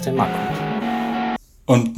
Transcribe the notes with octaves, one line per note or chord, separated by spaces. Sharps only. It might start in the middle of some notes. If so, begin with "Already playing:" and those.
Already playing: F3
G#3 C#4 F#4
D#3 G#3 C#4 F#4
D#3
A3
E3 A3 A#3 C#4 F#4
E3 A3 C#4 F#4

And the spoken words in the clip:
den Markt kommt. und